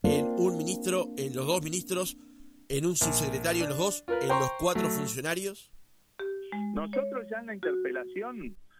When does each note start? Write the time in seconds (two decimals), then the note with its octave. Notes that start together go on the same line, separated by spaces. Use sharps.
0.04 A#3 C4 D4 F4
3.01 A#1
3.60 D4
4.08 F4 A#4 B4
4.29 C5 G5 A#5 C6 C#6
4.75 F#3 A3
6.20 G4
6.52 G#3
6.93 C#5
7.63 F#4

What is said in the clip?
¿En un ministro, en los dos ministros, en un subsecretario, en los dos, en los cuatro funcionarios? Nosotros ya en la interpelación